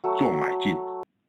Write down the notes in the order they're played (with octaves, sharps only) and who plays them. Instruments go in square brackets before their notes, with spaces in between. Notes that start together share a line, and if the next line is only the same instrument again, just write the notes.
[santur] F#3 A3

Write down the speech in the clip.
做买进。